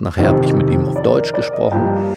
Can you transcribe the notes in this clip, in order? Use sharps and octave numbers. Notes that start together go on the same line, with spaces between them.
F2 C3 D#3 D#5
D5
A#4
D5
D#5
G2 F3 A#3 G5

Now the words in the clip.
Nachher habe ich mit ihm auf Deutsch gesprochen.